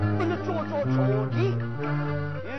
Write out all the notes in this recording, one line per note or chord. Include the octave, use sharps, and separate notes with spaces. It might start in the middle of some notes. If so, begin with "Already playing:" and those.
Already playing: G#2
G#2
C3
A#2
D3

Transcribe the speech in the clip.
不能做做坐定。